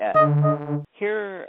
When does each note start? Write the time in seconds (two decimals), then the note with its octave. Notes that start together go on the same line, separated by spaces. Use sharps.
0.15 D3 D#5
0.44 D#5